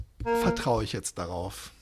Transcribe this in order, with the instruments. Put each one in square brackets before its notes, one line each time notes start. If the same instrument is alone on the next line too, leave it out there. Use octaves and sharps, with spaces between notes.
[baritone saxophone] A#3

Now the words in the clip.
vertraue ich jetzt darauf.